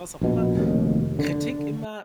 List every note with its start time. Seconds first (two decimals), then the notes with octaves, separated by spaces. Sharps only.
0.21 A#1 B2
0.55 F1 D#2
1.19 D3